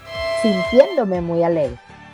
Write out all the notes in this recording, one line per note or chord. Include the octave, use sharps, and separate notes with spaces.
E5 C6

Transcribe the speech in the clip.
sintiéndome muy alegre.